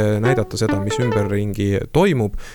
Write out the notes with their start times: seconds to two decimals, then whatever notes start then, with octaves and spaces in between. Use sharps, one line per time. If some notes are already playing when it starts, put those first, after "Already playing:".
Already playing: A4
0.25 F#4
0.69 D4
0.90 A4
1.02 B4
1.12 A4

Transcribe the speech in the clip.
näidata seda, mis ümberringi toimub